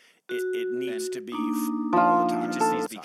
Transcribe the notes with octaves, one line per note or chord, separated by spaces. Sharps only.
F#4
A#3 D4 D#4
F3 F4
A4